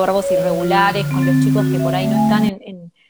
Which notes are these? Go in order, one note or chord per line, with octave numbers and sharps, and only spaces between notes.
C#5
F3
F4
F6
D3
C4
A6
F#4
E5
A3
G#5
G3